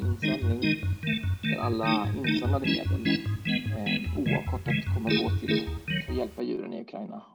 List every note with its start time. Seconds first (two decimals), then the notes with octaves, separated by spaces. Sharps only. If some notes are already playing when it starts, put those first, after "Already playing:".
0.02 F#2
0.22 D#3 G#3 D#4
0.42 F#2
0.62 D#3 G#3 D#4
0.83 F#2
1.03 D#3 A3
1.23 F#2
1.43 D#3 A3
1.63 G#2
1.83 D#3 A3 D#4
2.04 G#2
2.24 D#3 A3 D#4
2.45 F#2
2.64 E3 G#3 C#4 E4
2.85 F#2
3.05 E3 G#3 C#4 E4
3.26 G#2
3.45 E3 G#3 B3
3.66 G#2
3.86 E3 G#3 B3
4.06 E2
4.26 C#3 E3 G#3
4.47 E2
4.66 C#3 E3 G#3
4.87 F#2
5.07 D#3 A3 E4 G#4
5.27 F#2
5.48 D#3 A3 E4 G#4
5.67 D#2
5.88 D#3 F#3
6.08 D#2